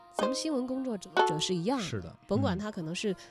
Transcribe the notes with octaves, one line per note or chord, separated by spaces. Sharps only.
D#4 C5
F#4 A4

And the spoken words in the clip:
咱们新闻工作者者是一样是的，甭管他可能是